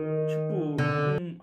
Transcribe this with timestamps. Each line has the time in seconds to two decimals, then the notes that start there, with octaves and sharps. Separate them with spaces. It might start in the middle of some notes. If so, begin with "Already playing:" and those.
Already playing: D#3
0.78 D3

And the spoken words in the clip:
Tipo um